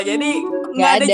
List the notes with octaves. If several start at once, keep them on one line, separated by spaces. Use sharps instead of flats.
D4
E4
F#4
C#5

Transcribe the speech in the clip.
Jadi nggak Nggak ada ada.